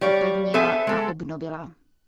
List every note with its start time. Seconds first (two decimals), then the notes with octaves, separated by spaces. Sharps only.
0.01 G3 C#5 D5 F5
0.54 B3 A4 C5 E5 G#5
0.87 G#3 A4